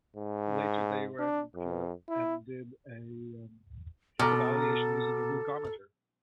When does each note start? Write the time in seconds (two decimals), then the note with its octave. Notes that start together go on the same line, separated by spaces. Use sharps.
0.16 G#2
1.19 D4
1.55 F2
2.08 E4
4.19 B2 A4 A#5 D6 F6